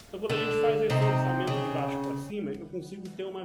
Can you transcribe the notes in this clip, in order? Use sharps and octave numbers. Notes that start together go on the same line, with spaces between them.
D3
C3 D#4
C#3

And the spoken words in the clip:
Então, quando a gente faz esse orçamento de baixo para cima, eu consigo ter uma